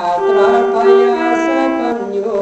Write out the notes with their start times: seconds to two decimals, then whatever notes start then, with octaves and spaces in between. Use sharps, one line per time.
0.18 G4
0.84 G4
1.16 E4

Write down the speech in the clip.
ตราพยาสะปัญโย